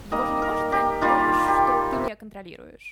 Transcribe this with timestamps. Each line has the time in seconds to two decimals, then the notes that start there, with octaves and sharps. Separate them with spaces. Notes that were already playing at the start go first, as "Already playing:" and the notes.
0.12 D#3 G3 A#3 D#5
0.42 A#4
0.72 G4
1.01 D#3 G3 A#3 F4
1.48 G4
1.92 C3